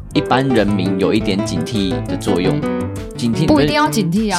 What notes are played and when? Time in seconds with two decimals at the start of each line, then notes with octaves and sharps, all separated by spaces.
0.15 G3 B4
0.33 G3 B4
0.50 A2 G4
0.68 A2 E4
0.85 G3 D4
1.03 G3 C#4
1.21 A2 A3
1.39 A2 E4
1.56 G3 B3
1.74 G3
1.91 A2 B3
2.09 A2 C#4
2.27 A3 B3
2.44 D3 B3
2.62 F#3 B3
2.80 G2
2.97 A3
3.15 D3
3.33 F#3 A3
3.50 G2
3.68 A3 D4
3.86 D3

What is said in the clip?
一般人民有一点警惕的作用，警惕不一定要警惕啊。